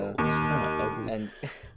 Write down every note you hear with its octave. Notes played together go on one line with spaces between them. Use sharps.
D#2